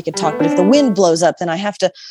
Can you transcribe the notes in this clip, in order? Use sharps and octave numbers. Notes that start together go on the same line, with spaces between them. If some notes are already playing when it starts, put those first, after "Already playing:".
G3
A3
B3
C4 D4
B3
A3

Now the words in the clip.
could talk. But if the wind blows up, then I have to